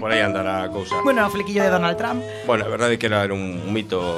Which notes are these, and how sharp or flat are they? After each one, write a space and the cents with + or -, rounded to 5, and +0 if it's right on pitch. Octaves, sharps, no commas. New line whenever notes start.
D#4 +0 E5 +0
G4 +40 C6 -30
G#4 +45 E5 -10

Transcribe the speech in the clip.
por aí andará a cousa. Bueno, o flequillo de Donald Trump. Bueno, a verdade é que era un mito